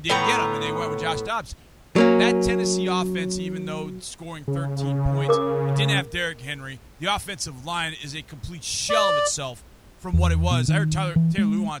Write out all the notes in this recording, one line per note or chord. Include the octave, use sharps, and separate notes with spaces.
A2 B3 G5 A#5
F#3 A#3 C#4
C#3
A#4 D6
D5
E2
B2
D#3
E3
G#3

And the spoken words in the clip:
didn't get them and they went with Josh Dobbs. That Tennessee offense even though scoring 13 points, it didn't have Derrick Henry. The offensive line is a complete shell of itself from what it was. I heard Tyler Taylor Lewan